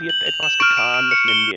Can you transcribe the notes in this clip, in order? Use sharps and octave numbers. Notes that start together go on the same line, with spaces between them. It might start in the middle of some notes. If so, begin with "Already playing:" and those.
Already playing: G6
F#7
F7
E7
C#6 F6 D7
D7
D7
C#7
G7